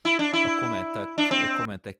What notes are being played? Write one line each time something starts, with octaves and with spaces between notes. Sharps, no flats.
E4
D4
E4
D4
C4